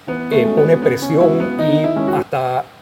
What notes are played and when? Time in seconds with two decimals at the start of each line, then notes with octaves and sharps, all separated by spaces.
0.07 E3 B3
0.32 A3
0.45 G#3 C#4 F#4
0.57 B3
0.82 C#3 B3
1.02 C#4
1.20 G#3 B3 E4 F#4
1.40 B3
1.58 D#3 D#4
1.84 E4
1.96 G#3 C#4
2.08 F#4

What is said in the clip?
eh, pone presión y hasta